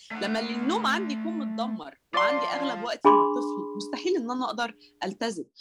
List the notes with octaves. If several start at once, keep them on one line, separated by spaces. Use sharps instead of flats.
A3 F#5
F4 D5 A5 C6
D4 G#4 B5 C6 D6